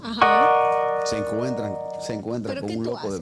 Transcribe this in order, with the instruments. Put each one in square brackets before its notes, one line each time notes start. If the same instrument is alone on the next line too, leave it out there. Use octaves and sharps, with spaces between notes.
[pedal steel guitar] A#4 D5 D#5 F#5 C#6